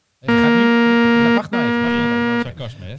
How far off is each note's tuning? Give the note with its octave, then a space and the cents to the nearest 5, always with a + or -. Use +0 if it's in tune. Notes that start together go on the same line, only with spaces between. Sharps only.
A#3 +10
A#3 +30